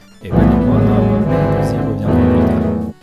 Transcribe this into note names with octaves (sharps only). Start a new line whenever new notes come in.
C2 A2 E3 F3 A3 B3
A1 D#2 A2 F#3 G#3
G#1 D3 E3 C4
E2 G#2 D#3 E3 F#3 A3